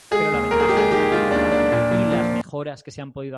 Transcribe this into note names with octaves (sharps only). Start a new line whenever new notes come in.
G#3 G#4
D#2
D#2 A#4
G#4
G#3 G4
G#4
D#3 G4
G#3 F4
D#2 D4
D#2 D4
A#2
A#2
F3